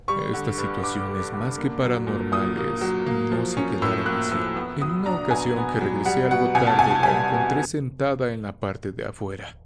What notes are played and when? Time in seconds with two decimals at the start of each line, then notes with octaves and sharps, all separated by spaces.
0.08 G3 C#6
0.33 D3
0.58 G2
0.83 G2 D6
1.08 G3
1.33 D3
1.57 A#3
1.83 F#3
2.07 A#2
2.32 A#2 D#6
2.57 A#3
2.81 F#3
3.06 A#3
3.32 F3
3.57 C#4
3.82 A2 E6
4.06 A#3 F#6
4.32 F3 E6
4.56 B3 E6
4.81 F#3 D#6
5.06 D4 A#5
5.30 B2 G#5
5.56 B3
5.81 F#3
6.05 G3 F#5
6.31 B2 F#5
6.55 C2 G#5
6.67 A5
6.79 C2 G#5
6.91 A5
7.03 G3 G#5
7.30 B2